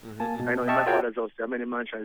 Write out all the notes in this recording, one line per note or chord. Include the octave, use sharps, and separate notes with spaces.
A#3 G#5 A5
B2
D#5 E5 G5 A5 C#6 F6
F4 F#4 G#4 A#4 C#5 G5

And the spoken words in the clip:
Mm-hmm, I know in my father's house there are many mansions.